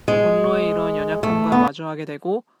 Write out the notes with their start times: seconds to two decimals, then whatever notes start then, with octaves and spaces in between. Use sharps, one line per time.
0.08 G#3
1.23 A3
1.52 B3